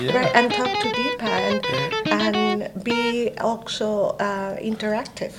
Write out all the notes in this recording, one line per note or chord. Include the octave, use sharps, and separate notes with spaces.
B4
C5
B4
G#4
G4
G#4
A4
B4
A#4
B4
C5
B4
C5
B4
A4
D#4
E4
F#4
A#4